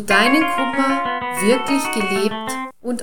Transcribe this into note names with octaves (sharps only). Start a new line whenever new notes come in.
F4
C#5
F4
A#4
C#4
F4
B3
B3
F#4
A4
D#4
F#4
F#4
A3
A3
C4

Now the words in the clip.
deinen Kummer wirklich gelebt und